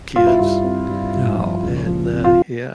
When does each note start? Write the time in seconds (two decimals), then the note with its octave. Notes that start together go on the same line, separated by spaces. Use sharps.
0.16 G2 F4
0.27 E4
0.39 G2 F4
0.64 C4
0.89 G2
1.14 G2
1.38 F3
1.62 C#2
1.87 F3
2.11 C3
2.24 F4